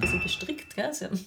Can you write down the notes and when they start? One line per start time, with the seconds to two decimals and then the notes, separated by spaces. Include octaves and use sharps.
0.03 E7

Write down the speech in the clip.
bisschen gestrickt, gell? sehr